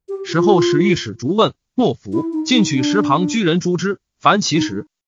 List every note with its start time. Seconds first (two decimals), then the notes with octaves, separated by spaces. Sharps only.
0.09 G4
0.29 F4
2.12 E4
2.33 D#4
2.52 D#4
2.73 D4
4.56 D#4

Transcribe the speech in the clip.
始后使御史逐问莫服，进取石旁居人诛之。凡其时，